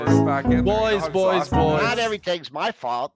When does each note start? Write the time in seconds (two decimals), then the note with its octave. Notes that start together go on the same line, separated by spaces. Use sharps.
0.07 A2 E3 C#4 G#4 A#5
0.45 B1 G2 B3
1.52 D#2 C#3 G3 F#5 A#5